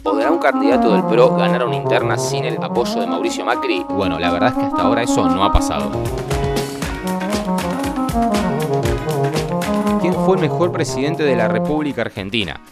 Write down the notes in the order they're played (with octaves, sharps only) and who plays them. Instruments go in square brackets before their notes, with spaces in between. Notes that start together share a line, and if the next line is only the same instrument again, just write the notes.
[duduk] D#4
C#4
D#4
C#4
C4
C#4
A#3
F#3
F3
D#3
F3
C#3
C3
A#2
C3
C#3
D#3
F3
F#3
G#3
A#3
C4
C#4
C#4
D#4
C#4
C#4
C#4
C4
C4
C#4
D#4
C4
C#4
C#4
C4
D#4
C#4
G#3
A#2
C3
C#3
F#3
F#3
G#3
F#3
F3
C4
C#4
C4
A#3
G#3
F#3
C#3
D#3
C#3
A#2
D#3
C#3
D#3
F3
G#3
G#3
F#3
D#3
F3
D#3
C#3
A#2
A#2
C3
C#3
F3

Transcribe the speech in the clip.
¿Podrá un candidato del PRO ganar una interna sin el apoyo de Mauricio Macri? Bueno, la verdad es que hasta ahora eso no ha pasado. ¿Quién fue el mejor presidente de la República Argentina?